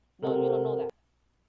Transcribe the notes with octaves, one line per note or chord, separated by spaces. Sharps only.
C3 A4 A#4 F#5